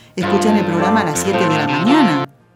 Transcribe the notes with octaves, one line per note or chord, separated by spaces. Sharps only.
G2 F3 A3 F4
C4 A4 D5 F5
F2
G2
A2 F3 C4 A4 C5
A2
C3
D3 A3 F4 A4 C5